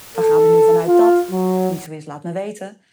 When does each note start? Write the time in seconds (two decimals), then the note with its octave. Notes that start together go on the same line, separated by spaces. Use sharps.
0.18 A4
0.87 F4
1.30 F#3